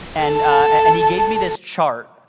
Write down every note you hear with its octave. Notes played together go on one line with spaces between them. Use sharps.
A4